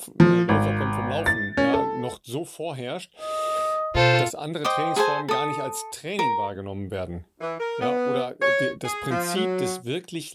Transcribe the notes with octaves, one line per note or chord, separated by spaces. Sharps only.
F3
G#1
A6
C#4
A4
D#5
B2 F4 A4 C5
C5 D#5 G5 D6
G#4 A4 C5 G#5
A4 D#6
A#4
E3
A#4
B3
C#5
G#4
F3
F#3